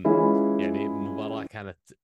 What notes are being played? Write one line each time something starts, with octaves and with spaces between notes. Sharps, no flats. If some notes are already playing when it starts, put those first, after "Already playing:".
E3 G#3 C#4 E4 F4